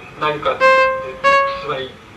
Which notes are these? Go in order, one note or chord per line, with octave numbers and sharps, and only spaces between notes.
C5
C#5